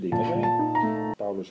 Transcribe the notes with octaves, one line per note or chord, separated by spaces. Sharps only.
A#2 A5
A#2
A5
D#4
A#5
A3